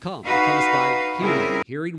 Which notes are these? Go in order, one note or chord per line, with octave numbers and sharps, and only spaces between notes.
D#4 F#4 B4 F5
C#3 G3 C4 E4 G#4 A#4